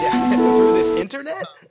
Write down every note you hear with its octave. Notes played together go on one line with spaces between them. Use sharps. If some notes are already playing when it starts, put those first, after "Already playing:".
Already playing: A5
B3
E4 A4